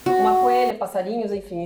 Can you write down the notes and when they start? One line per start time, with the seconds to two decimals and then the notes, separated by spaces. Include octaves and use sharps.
0.06 F#4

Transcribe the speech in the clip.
Uma coelha, passarinhos, enfim.